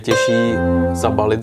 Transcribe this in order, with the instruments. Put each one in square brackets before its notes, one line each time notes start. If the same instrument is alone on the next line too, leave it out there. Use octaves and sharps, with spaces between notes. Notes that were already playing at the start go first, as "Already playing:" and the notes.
[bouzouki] C5
[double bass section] F2 C4